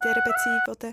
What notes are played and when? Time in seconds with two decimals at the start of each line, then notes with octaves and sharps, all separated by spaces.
0.02 F#5
0.29 E5
0.35 F#5